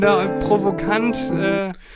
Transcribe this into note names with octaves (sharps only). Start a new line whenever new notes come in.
D3 A3
C4
E3
E4
A3
C4
E3